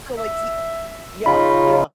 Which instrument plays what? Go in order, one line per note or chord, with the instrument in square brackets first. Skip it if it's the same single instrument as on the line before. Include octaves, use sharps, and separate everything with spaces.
[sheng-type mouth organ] E5
[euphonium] C#3 [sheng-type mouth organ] D#4 F4 [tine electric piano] B5